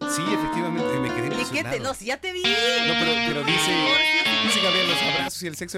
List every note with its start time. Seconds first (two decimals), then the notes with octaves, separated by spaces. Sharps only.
0.01 C4 D4
0.26 D#4 A4 C6
0.53 A#3
0.78 B3 C#5
1.09 F4
1.31 C4 A#5
2.45 A#3
3.48 D#3
3.86 D#4
4.26 A3 C#5
4.48 C#5 D5
4.89 C#4 G#4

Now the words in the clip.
Sí, efectivamente, me quedé Oye, ¿qué te? No, si ya te vi. No, pero, Tú- tú pero dice, divorcios y dice Gabriel los abrazos y el sexo